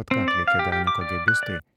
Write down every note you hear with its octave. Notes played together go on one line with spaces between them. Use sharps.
C4
D5
F5
G4
G4
D6
D5
F#6
D5